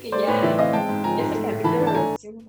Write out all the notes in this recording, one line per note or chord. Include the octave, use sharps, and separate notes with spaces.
A3 C5 D5
A2 B4 C#5
E3 D5 E5
C4 D#5 F5
G#3 G5 A5
G#2
F3 G#5 A#5
G#2
A3
A2
E3 A5 B5
D4
A5
A3 G#5 A#5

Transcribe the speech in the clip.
que ya este capítulo lo quisimos